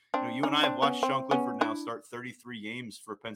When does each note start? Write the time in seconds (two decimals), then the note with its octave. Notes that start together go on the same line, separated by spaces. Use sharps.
0.14 C4 D4
0.43 C#4 D#4
0.63 C4 D4
0.82 B3 C#4
1.03 C4
1.31 B3 C#4
1.61 D4 E4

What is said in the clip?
You know, you and I have watched Sean Clifford now start 33 games for Penn